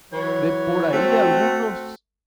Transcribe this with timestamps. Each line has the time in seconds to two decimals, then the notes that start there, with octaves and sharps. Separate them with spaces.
0.11 E3 F#3 C#5
0.92 A3 C4 F#4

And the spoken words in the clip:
de por ahí algunos